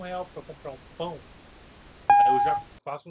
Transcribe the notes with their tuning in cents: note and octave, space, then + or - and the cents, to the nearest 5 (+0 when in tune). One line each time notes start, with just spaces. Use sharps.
G#5 -35